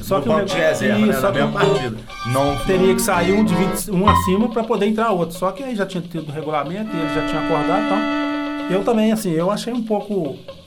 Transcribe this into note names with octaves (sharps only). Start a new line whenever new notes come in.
B3 C#4 D4
D3
A#1 D#2 G3 G#3 A#5 D6
C5 F#5
G5 C#6 D6
A#3
A1 D3 G3 E5 A#6 C7
F3 G#3 E4 F#4 A#4 C5
F2 B5 C6 A#6
D4 E5